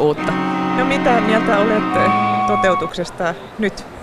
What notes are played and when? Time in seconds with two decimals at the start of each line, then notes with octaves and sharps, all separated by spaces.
0.17 C#3 F#3 C4 D#4
1.90 A2 G#3 F#5 C#6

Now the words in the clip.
uutta. No mitä mieltä olet toteutuksesta nyt?